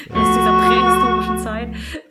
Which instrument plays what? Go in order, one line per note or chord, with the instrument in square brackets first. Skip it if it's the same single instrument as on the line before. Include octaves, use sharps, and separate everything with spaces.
[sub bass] C#2 [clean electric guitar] F3 A3 B3 [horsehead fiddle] F#4 [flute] C#6